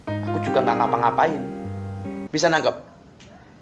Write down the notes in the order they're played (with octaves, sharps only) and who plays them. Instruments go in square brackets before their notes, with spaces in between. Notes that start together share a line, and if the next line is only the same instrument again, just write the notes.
[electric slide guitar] G#2 [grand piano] D#4
[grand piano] F4
[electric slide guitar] G3 C4 D#4 [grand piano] G4
[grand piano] G#4
[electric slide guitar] C3 [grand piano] A#4
[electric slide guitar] G3 C#4 F4
G2
G3 C#4